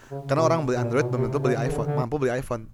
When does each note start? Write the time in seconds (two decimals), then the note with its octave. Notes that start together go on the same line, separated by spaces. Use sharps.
0.11 C#3
0.37 B2
0.77 B2
0.81 A#2
1.00 B2
1.17 C3
1.43 C#3
1.66 D#3
1.70 D3
1.86 D3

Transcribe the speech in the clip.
Karena orang beli Android belum tentu beli iPhone, mampu beli iPhone.